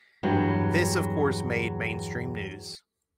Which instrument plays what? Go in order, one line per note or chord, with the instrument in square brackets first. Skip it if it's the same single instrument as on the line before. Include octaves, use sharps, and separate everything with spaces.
[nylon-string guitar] E2 G2 F#3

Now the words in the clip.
This, of course, made mainstream news